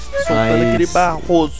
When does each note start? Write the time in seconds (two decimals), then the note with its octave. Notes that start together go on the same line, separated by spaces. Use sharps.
0.13 C#5
0.25 E5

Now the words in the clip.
Soltando Mas- aquele barroso.